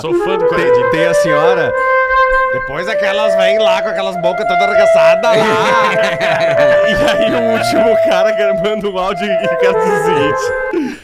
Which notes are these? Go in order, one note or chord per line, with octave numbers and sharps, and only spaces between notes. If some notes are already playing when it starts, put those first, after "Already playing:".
F4
G#4
A4
B4
C5
A4
B4
C5
D5
D5
C5
B4
C5
C5
D5
E5
F5
E5
F5
F5
E5
E5
A4
C5
E5
E5
F5
E5
D5
E5
E5
F5
F5
E5
F5
F5
E5
C5
B4
A4
G#4
A4
C5
B4
C5